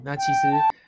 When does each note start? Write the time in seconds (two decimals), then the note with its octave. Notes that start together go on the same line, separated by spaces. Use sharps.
0.17 G5
0.52 A5